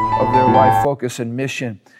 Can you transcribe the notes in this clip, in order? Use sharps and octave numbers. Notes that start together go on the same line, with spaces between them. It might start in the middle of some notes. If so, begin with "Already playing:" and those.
Already playing: A2 B5
A5
A2
A5
A2
G5